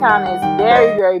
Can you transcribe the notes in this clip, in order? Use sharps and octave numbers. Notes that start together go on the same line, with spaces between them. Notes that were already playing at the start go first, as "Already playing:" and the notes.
Already playing: D#3 G3
F#5
F#5
D#3 G3 G5
F#5
C5
D#5